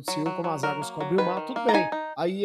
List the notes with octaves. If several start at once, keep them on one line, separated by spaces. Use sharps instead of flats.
F#3
F#3
F#3
F#3 A#4
A#3
F#3
D#3 B4
D#3
A#3
A#5
D#4 G#5
D#4